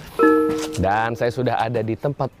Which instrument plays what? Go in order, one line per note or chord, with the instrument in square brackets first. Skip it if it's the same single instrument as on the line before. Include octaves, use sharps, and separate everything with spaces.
[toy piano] D#4 A#4